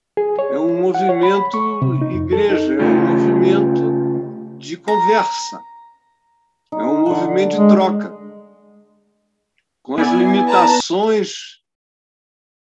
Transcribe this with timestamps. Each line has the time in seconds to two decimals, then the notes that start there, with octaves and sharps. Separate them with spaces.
0.17 G#4
0.39 C#5
0.69 E4
0.94 F#5
1.09 C#5
1.23 B5
1.54 C#6
1.82 C3
2.01 D#4
2.14 F2
2.33 A4
2.50 D#4
2.79 C#3 A3 C#4 F4 G4
4.88 A#5
6.72 D#4
7.06 D3 F#5
7.56 G#3
9.98 B3 E4 D5 G#5
10.48 B4 A5 A#5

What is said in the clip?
é um movimento igreja, é um movimento de conversa, é um movimento de troca. Com as limitações